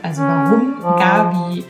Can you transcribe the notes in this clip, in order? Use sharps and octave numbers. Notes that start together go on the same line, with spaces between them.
C#4
F3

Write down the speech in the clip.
Also warum Gabi